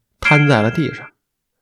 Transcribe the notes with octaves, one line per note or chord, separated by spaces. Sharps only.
F6 G#6 C7 D7 E7 G7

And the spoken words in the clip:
瘫在了地上。